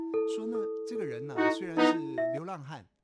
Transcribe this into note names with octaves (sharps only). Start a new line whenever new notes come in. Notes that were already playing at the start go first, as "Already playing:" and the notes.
Already playing: E4
A4
A4
A4
D#4 E4 F#4
B3 D#4 E4
E5